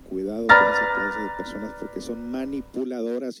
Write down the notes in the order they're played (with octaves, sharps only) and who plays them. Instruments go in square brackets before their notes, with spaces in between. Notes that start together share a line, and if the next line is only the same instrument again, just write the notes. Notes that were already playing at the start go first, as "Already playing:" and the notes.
[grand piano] B4 D5 A#5 F6 A6 A#6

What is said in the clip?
cuidado con esa clase de personas porque son manipuladoras